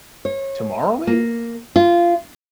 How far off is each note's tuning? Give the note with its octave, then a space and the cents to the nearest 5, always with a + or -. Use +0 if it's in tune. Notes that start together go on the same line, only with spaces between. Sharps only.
C#5 -30
A#3 -5
F4 -15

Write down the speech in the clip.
tomorrow, maybe,